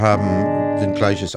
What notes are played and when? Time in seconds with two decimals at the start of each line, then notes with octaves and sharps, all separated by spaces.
0.13 G#2 D3 G#3 B3 D4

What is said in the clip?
haben, sind gleiches